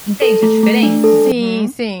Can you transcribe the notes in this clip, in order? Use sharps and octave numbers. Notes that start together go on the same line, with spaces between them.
A4
A3
A3
D4
A4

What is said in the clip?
Entende a diferença? Sim, sim.